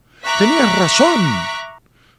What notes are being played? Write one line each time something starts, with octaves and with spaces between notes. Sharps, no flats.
E5 A#5 C#6 D6 F#6 B6